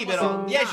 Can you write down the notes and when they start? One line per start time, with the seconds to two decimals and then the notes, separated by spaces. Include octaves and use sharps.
0.20 G3 G#4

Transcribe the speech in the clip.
sì, però un 10,